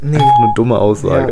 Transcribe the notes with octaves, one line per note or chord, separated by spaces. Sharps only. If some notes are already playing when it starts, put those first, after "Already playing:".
G#5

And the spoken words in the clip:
Nee. Einfach eine dumme Ja, Aussage.